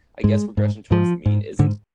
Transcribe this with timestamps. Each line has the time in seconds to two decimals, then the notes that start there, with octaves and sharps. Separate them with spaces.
0.24 G#2 G#3
0.57 G#2
0.91 G#2 F3
1.26 G#2
1.59 G#2 D3